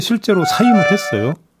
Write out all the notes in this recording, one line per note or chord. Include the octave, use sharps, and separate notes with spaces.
F6
F#5
E6
F#5
D5